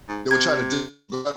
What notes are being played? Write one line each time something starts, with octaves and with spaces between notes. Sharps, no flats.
G#2
C3 G#6